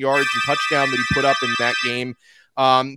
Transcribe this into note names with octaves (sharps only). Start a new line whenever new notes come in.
D6 D#6 G6 A6 B6 E7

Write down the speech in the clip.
yards and touchdown that he put up in that game. Um,